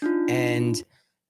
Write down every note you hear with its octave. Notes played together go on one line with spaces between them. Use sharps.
D4 D#4 F4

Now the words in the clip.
and